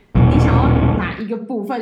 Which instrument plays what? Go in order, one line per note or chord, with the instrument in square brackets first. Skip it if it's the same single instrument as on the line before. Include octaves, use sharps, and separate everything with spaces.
[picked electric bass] D#1 B1